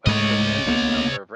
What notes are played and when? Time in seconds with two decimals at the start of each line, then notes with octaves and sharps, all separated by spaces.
0.06 G#2 G#3 A3 C#5 D#5
0.66 D2 A#3 B3